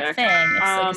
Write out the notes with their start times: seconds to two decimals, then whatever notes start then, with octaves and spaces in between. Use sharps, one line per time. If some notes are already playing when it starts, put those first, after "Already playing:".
0.24 A6
0.26 E6
0.29 C7
0.32 D7
0.34 F#6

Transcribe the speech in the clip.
same dick. thing. It's Um, like